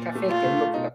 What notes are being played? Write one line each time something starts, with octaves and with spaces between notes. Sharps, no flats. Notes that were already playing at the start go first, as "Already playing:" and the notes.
Already playing: A#2
A3
F4
A3
D#4